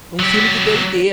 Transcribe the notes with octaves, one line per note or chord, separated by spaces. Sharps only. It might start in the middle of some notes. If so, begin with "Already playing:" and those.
F#3 G4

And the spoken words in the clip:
um filme de D&D